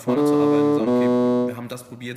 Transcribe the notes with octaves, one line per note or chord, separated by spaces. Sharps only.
B2
D3
A2
B2